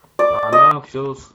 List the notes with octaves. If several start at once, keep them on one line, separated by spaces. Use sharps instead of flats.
D5
D#5